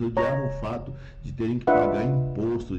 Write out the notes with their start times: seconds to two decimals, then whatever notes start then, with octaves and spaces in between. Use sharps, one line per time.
0.17 C#5 A#5
1.67 D4 F4 B4 D#5 E5 F#5